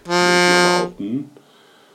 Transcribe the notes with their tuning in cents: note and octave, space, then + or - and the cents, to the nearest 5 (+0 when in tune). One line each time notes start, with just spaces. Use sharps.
F3 +30